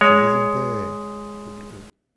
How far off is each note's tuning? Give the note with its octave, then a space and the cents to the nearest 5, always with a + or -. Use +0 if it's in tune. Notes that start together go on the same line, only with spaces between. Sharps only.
G#3 +0 C#5 +20